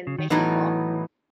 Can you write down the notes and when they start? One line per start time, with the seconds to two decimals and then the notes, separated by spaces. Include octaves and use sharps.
0.07 C#3
0.19 D#3
0.30 A2 E3 F#3 B3 D#4